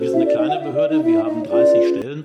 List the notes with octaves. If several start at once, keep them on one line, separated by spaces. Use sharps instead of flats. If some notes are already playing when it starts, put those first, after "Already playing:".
Already playing: C#4 F#4 A4 C5
E4 E5
D5
D#4 D#5
F#4 F#5
F5
E4 E5
D5
D#4 D#5
E4 E5
D#4 D#5
C#5
C#4 F4 G#4 B4 D5